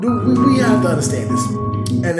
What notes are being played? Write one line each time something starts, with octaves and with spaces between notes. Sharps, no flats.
G#2 D#6
D#3 F#3
B2 C#6
G#3
B2
G#3
G#2
G#3
B2 C#6
G#3
G#2
F#3
B2